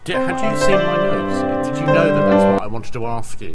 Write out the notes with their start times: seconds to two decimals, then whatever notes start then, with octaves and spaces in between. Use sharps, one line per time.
0.14 C4 C5
0.43 D3 E5
0.61 C5
0.72 G3 D5
1.01 G2
1.30 C4
1.59 D3
1.88 G3 C5
2.17 G2
2.31 D4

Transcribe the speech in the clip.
Did, had you seen my notes? Did you know that that's what I wanted to ask you?